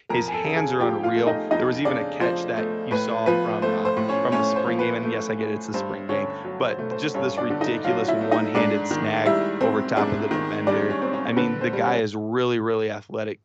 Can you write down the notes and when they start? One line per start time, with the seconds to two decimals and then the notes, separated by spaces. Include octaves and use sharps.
0.09 F2 A#4 A#5
0.28 G#5
0.33 A4 A5
0.45 C#3
0.56 G#4 G#5
0.80 F3 G4 G5
1.03 F4 F5
1.15 A3
1.27 D#4 D#5
1.51 F2 D#4 D#5
1.85 C#3 D4 D5
2.20 F3 C5
2.56 A3
2.91 A2 B4
3.26 F3 B4
3.62 A3 C5
3.85 C5
3.97 A2
4.09 C#4 C#5
4.32 A2 C#4 C#5
4.56 C5
4.67 F3
4.79 B4
5.03 A3
5.39 A2
5.74 G2 C5
6.09 D3 C#4 C#5
6.44 F#3
6.68 C5
6.79 A3
6.91 C5
7.14 G2 C#4 C#5
7.38 D4 D5
7.50 D3
7.61 D#4 D#5
7.85 F#3 F4 F5
8.08 E4 E5
8.21 A3
8.32 D#4 D#5
8.55 G#2 D4 D5
8.91 D#3
9.25 G3 E4 E5
9.61 C4
9.96 G#2 D4 D5
10.31 D#3
10.67 G3 D4 D5
10.90 C#4 C#5
11.02 C4
11.13 C#4 C#5
11.37 D3 B4
11.61 C5
11.73 G3
11.84 C#4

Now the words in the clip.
His hands are unreal. There was even a catch that you saw from uh, from the spring game, and yes, I get it, it's the spring game, but just this ridiculous one-handed snag over top of the defender. I mean, the guy is really, really athletic.